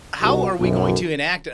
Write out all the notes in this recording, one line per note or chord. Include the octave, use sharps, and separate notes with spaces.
C2 F#4
B1 F#2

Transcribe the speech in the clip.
how are we going to enact it?